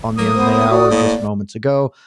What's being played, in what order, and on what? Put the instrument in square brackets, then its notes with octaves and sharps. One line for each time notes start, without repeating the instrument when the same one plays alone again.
[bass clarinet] F#3 [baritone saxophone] A#3 [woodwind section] D#6
[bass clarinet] B3 [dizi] C5
[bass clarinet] F#4 [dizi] D5
[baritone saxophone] A2 [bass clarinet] A#3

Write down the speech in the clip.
on the MMA Hour just moments ago